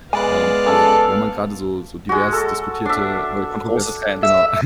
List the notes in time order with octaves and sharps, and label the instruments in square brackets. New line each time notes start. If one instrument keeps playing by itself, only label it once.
[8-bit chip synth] G#3 D5 F#6 [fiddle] B3 F5 [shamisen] G#5 B5
[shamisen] C#4 G#4 [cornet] A4
[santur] G#3 F#4
A4
D4 E5
[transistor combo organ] E5